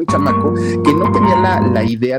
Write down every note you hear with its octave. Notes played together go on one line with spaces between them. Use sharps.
G2 C#6
A#3 C#6
F3
A#3
F3 C6
G2 C6
C6
G2 A#5
G2
G2